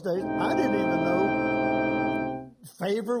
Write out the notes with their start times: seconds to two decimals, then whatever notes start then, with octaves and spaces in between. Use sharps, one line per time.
0.17 C#2 A2 C3 C4 D#4 G5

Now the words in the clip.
days, I didn't even know favor